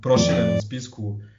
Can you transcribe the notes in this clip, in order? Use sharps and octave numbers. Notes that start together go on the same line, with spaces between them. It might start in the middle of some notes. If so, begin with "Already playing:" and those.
F2 D5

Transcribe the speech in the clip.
proširenom spisku